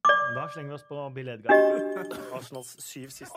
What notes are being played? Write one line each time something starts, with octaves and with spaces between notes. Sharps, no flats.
D5 D6
D4 F#4 G4 D#5